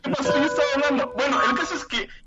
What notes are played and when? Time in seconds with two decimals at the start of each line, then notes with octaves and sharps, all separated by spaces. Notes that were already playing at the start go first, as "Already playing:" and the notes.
0.25 B4 D5 F#6
1.32 C#6 D#6